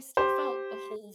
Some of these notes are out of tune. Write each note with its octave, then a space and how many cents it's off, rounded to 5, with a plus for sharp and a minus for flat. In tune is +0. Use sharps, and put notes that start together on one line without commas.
G4 +0 C5 +0